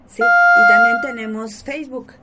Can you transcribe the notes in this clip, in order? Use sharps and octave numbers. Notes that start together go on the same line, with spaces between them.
F5